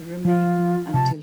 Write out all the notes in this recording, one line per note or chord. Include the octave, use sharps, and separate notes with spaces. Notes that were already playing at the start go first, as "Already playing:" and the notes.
F3 F4
C3 A5